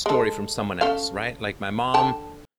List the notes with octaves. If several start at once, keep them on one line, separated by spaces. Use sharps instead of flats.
G#3 A4
C#4 A4 F5
D3 G5 A5